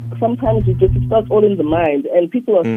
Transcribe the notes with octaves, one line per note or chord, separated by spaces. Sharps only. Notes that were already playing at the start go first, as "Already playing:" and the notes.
Already playing: A#2
B2
A#2
B2
B2
A2